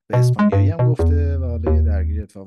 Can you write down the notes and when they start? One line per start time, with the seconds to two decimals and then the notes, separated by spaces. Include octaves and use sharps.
0.13 B2
0.39 G#3
0.52 G2
0.79 B2
0.99 E2
1.67 D#2